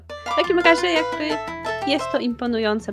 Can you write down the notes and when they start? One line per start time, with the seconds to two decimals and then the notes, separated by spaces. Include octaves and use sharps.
0.10 D5
0.26 F5 B5 D6
0.44 F4
0.60 B4 F5
0.78 F4
0.96 B4 F5
1.12 E4
1.30 A4 E5 A5
1.48 E4
1.65 A4 E5 A5
1.82 G4
1.99 C5 E5